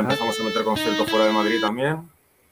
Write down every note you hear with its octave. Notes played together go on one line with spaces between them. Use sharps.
A4
D#4
E4